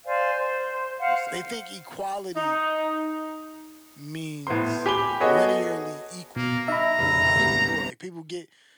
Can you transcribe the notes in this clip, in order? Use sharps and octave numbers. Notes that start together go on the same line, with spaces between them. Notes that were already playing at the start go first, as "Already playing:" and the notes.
C5 D5 F5 G#5
C5
C5 F5 F#5
D#4
A2 B3 C5 C6
G4 G#5 B5 D6 G7
B3 F#4 G#4 A4 C#5 D#5
B2 A#3
D#4 E5 A#5 B5
F1 C#3
G1 C2